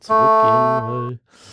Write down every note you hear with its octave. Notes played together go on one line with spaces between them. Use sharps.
A3